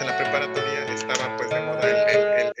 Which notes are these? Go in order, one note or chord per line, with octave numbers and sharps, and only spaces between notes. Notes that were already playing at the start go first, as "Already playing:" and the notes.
Already playing: F#3 A3
F#4
A2
A2 A4
A2
A2
D#3
G#3
G#3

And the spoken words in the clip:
en la preparatoria, estaba pues de moda el, el, el